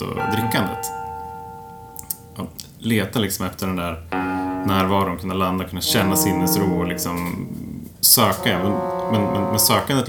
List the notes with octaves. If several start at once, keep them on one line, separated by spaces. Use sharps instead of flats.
A#4 G5 A5 F6
F#2
F2 D#3
F3 F#3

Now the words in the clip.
och drickandet. Ja, leta liksom efter den där närvaron, kunna landa, kunna känna sinnesro och liksom söka. Men, men, men sökandet